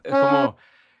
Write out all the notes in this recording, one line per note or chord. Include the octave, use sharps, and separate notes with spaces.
C#4